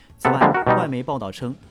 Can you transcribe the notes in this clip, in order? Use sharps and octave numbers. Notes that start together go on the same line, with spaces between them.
C3 B3 A4
D3 F3 G3 G#3 A#3 C4
F#4 A#4
B2 G3 D#4